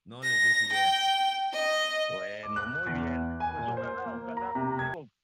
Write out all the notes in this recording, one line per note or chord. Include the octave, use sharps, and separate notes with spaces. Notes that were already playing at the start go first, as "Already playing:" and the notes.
A#6
G5
D#5
D6
F#6
E2
G#5
A#2
C5
A#3
A#5
C3
G#6